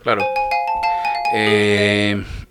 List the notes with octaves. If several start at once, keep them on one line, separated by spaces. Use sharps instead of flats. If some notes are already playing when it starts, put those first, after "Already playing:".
C5 G#5
G#5
F5 G#5
A5
F5 A5
G#5
F5
G#5
G#4
D#5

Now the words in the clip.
Claro. Eh,